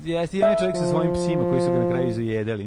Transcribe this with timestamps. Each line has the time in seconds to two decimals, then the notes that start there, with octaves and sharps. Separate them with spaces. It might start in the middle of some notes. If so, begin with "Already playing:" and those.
0.42 E5
0.75 F3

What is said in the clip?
Jeste i onaj čovjek sa svojim psima koji su ga na kraju izujedali.